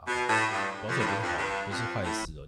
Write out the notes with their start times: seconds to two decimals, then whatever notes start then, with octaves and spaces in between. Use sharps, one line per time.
0.07 B2
0.29 A2
0.51 G2
0.89 F2
1.00 A2
1.05 G2
1.22 F2
1.38 G2
1.70 F2
2.04 A2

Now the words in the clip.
哈，保守不是好，不是坏事哦。